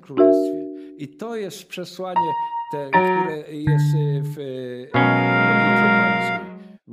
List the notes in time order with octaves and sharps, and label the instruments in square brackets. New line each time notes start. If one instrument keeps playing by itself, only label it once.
[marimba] D4 F#4 A#4 E5
[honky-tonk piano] A#5
F#3 A#5 A6 D7
[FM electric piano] D3
[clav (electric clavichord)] B2 C#4 [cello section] F#3 G#3 [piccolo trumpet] A#4 [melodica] F5